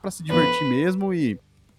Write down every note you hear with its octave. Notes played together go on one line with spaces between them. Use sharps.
A2 F3 B3 D4 B4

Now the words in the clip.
para se divertir mesmo e